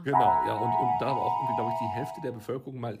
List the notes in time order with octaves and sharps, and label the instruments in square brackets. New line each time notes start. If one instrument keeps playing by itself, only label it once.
[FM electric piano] E5 F#5 G#5 A#5 B5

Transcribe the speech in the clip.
Genau, ja, und, und da aber auch irgendwie, glaube ich, die Hälfte der Bevölkerung mal